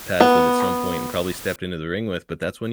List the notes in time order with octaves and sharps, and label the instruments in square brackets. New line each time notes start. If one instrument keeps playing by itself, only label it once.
[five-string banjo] B3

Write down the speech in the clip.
paths with at some point and probably stepped into the ring with, but that's when